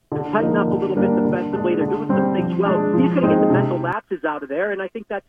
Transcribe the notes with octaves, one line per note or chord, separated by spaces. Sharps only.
D3
F3 A#3 D#4
D3
G3 A#3 D4
D3
G#3 D4
D3
G3 C4
F3
G#3 D4
F3
G#3 C4 D#4
C3